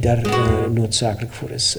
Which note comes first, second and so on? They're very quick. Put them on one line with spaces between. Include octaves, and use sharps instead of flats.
G#3 B3 F#4